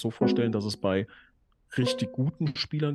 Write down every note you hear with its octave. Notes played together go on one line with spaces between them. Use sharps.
G#3 B3 C4 F#4
B3 C5